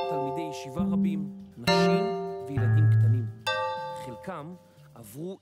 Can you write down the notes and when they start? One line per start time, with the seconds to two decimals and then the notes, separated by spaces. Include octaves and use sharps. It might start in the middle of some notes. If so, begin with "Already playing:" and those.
Already playing: G4 C5 F5 A5
0.79 G3
1.67 F3 G4 D5 F5 A#5 F6
2.57 A2
3.47 C5 D#5 A5 D6 G6